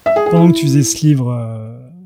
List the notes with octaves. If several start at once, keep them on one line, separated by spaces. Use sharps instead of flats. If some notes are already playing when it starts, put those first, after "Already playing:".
E5
G#4
G#4
E4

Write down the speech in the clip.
Pendant que tu faisais ce livre,